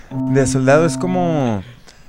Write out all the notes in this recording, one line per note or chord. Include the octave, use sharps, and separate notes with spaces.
C3